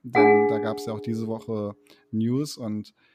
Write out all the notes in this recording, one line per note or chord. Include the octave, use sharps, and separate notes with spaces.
D4 G#4 F#5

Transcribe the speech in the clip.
denn da gab es ja auch diese Woche News und